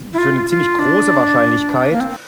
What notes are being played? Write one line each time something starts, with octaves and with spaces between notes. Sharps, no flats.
E4
F4
F4
D4
A#3
C4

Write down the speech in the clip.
für eine ziemlich große Wahrscheinlichkeit.